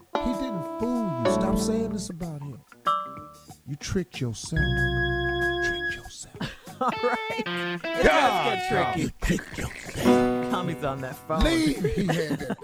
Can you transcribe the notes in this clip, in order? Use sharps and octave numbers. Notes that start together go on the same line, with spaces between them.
D4 E4
A#1 G3 A3 D4 F#4 C#5
D5 C6 D6 E6
B1 C3 F#3 F4 G#6
A4
F3
E4
F#4
B2 B3